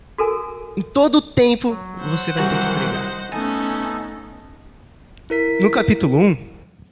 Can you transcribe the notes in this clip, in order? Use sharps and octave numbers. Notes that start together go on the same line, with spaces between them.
F#4 A4 A#4 G#5
F#3
C5 F#5
C2 D#3 E3 F#3 F#4
D#5
A3 B3 C#4 D#4 A4 G#5
E4 A#4 B6